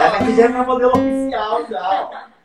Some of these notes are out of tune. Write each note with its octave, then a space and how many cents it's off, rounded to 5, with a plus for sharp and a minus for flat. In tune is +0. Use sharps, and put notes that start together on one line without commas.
C4 -35
C4 +45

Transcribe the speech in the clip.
Ela já é minha modelo oficial já.